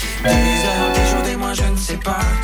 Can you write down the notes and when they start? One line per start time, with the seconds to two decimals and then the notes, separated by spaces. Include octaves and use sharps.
0.24 A#3 B4 C5 D#5 A5
0.77 C#4 F#4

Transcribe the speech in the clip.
Des heures, des jours, des mois, je ne sais pas.